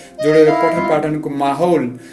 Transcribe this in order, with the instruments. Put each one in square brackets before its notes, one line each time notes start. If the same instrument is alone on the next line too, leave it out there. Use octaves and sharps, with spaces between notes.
[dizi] D#5
[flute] E4 [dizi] F5
[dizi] F4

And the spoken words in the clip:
जोडेर पठन पाठनको माहौल